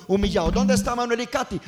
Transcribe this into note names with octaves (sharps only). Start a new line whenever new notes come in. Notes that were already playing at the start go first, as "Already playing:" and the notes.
A3
A3
G3
A3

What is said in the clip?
Humillados. ¿Dónde está Manuel y Katy?